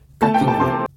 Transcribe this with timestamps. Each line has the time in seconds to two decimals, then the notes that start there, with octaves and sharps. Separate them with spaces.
0.22 A3 A5
0.34 G5
0.41 C3
0.48 A5
0.60 C3 C6